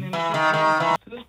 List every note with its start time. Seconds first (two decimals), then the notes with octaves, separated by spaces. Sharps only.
0.13 E3
0.34 D#3
0.54 D#3
0.80 E3